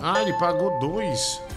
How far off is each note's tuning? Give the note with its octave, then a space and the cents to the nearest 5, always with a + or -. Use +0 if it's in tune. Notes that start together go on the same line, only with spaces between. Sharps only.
C5 +40 A5 +0